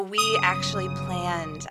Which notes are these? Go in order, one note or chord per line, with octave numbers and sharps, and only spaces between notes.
G1 C#3 F#3 D#6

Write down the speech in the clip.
we actually planned,